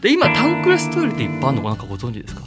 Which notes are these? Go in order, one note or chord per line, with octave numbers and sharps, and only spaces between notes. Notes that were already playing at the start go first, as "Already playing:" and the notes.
D3 D#3 A#3 D4 E4